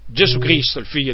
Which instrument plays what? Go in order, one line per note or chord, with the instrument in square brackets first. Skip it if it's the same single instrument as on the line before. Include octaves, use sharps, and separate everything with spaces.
[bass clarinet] B2